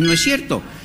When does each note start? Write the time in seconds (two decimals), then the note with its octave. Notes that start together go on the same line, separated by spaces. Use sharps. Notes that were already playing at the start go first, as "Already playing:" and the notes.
0.01 F#6
0.05 G#6
0.08 C7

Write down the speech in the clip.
no es cierto,